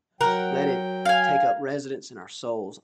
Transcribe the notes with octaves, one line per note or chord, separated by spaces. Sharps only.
F#3 A#4 F#5 G5
F5 G#5